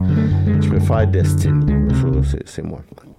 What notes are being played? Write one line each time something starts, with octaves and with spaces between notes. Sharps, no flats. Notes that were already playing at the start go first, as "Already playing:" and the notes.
Already playing: F#2
D3
A3
F#2
G#3
D3
F#2
F#2
D3
D3
C#2 G#3
C3
C#2